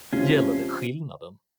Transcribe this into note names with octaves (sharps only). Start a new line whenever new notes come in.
C3 F3 G#3 C#4 F4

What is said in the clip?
gäller det skillnaden